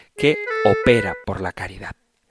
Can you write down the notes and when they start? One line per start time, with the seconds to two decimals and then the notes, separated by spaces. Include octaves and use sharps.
0.18 G#4
0.47 B4
0.50 A4
0.84 B4